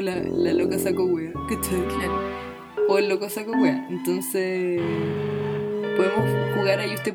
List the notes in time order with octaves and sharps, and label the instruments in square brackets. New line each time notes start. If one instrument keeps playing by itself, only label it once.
[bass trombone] F1
[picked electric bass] D#2 C#3 [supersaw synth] G3 B3 [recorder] C#6
[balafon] G#4
C4
[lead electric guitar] D2 G2 [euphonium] G#3
[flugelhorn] A#4 [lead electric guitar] D5
[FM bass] C3